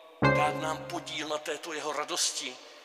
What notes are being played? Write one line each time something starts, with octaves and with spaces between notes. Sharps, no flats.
C#2 C#3 C#4 D4 C5 C7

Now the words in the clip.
dát nám podíl na této jeho radosti